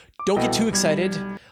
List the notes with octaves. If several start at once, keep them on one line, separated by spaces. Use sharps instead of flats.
D6
C2 B2 E4 A4 D#5 G5
B1 G3 G#6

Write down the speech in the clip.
don't get too excited